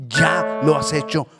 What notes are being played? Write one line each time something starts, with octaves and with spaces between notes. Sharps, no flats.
A3 C#5 D#5 C#6 F#6 A6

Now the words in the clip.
ya lo has hecho